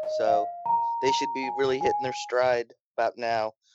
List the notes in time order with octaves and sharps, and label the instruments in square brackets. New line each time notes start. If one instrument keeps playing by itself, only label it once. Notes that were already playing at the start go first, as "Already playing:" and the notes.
Already playing: [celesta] D#5
F5
A#5
A#5
G#5
G#5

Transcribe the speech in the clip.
So they should be really hitting their stride about now.